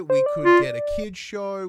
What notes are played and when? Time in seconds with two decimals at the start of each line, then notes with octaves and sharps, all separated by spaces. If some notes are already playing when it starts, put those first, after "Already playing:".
0.10 C5
0.26 D5
0.44 F4